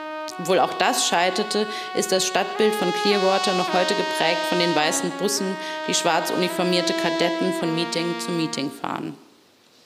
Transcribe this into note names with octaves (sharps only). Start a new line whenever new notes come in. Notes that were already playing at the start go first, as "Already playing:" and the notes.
Already playing: D#4
F#4
G#4
F#4
D#4
C#4
C#4
D#4
E4
A#3